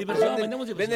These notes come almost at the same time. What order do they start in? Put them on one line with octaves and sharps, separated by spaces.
A5 C#5 A4 E5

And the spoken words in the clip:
Diversión, pero venden, vendemos diversión.